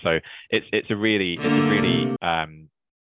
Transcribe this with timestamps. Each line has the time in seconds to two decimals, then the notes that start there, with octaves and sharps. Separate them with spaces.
1.37 D3 A3 A#3
1.83 C3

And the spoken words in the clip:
So it's it's a really it's a really um,